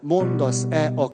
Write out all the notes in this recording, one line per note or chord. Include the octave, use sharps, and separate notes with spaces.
B2 G3